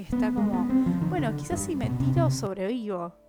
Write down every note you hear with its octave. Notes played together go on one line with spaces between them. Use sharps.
B3
G#3
B3
C4
F3
D#3
D3
G2
B2
C3
C3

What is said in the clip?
está como, bueno, quizás si me tiro sobrevivo.